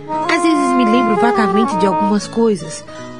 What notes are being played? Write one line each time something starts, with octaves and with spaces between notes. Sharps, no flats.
D#4
F4
G#4
G4
G4
C#4
D#4
D#4